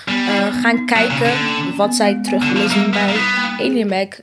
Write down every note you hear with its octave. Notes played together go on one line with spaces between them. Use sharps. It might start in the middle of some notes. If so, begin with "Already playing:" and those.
G3 B3
D#4
B3
D#4
F#3 A#3
C#3
C#4
D3
A#3
C#4
B3
G#3
B3
D3
F4
F3
G3 A#3
G3 B3
A#3
B3 D#4
A#3
G#4